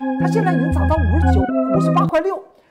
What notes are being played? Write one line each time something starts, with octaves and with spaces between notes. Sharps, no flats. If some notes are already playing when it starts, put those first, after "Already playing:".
Already playing: C4 G#5
E3
C4
E2
E2
C4 F#5
C4 E5
E3 D#5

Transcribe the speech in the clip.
它现在已经涨到五十九、五十八块六，